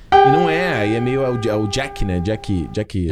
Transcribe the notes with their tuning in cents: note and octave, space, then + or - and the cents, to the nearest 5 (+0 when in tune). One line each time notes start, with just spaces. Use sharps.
G4 +30 G5 -30